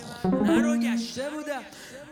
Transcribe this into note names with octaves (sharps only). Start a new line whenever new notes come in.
F#3
C4
G#3
E4
A#3